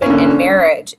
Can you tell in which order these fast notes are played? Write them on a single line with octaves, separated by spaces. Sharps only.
C#4 A#3 D3